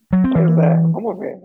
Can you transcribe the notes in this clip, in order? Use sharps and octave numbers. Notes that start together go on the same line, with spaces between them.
F#3
C4
E3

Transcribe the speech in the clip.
Pois é, vamos ver.